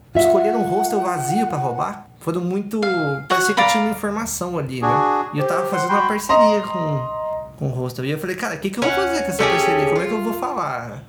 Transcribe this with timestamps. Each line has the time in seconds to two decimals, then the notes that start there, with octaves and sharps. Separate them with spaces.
0.15 F4 E5 F#5
2.82 F5
3.30 F#4 C#5 F#5
3.57 D5 F5 A#5 B5
4.82 D4 F#4 G#4
5.39 G4 C5
5.73 F#5 C6
5.89 F#4 G5 B5 C6
6.29 D#5 A#5 C6
8.82 C#4 F#5
9.39 A3 C#4 G4 G#4
9.96 F4